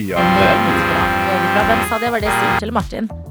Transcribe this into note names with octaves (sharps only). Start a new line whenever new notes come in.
G2 F3 C4 C5
G#4
G4
G#4
A#2 G3 A#3 G#4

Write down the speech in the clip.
Ja. Meget bra. meget bra. Hvem sa det? Var det Sivert eller Martin?